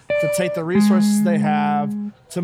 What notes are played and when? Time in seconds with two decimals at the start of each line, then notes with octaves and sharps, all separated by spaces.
0.10 D5
0.75 G#3